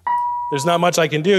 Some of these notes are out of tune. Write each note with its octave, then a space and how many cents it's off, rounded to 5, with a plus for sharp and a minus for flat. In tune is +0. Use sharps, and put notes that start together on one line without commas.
B5 -35